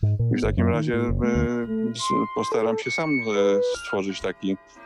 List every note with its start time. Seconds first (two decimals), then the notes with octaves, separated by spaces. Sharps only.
0.03 G#2
0.19 A#2
0.32 B3
0.43 G1
0.57 F#2
0.73 D#3
0.94 A2
1.09 F#1
1.23 A3
1.35 D2
1.67 A3
1.99 C6
2.52 A4
2.82 C#7
3.35 B4
3.75 F6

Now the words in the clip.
i w takim razie e, postaram się sam e, stworzyć taki